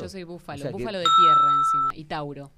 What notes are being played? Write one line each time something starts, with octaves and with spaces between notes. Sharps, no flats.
E6